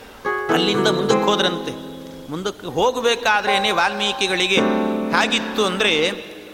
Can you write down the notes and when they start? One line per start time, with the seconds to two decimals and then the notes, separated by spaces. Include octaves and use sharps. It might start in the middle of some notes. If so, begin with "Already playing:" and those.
0.25 F#4 G#4 C#5
0.49 E3 B3 E4 A4
0.74 D3 F#3
1.08 E3 G#3 C4
3.47 C#5 G5 C6
4.57 F#3 G3 A3 C4 D4